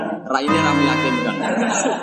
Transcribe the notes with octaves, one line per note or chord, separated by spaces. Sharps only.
G2 D#3 C5 B5 D#6